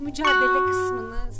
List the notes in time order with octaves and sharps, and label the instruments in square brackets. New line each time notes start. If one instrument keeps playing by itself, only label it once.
[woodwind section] F#4 [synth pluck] C#6 F#6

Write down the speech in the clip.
mücadele kısmını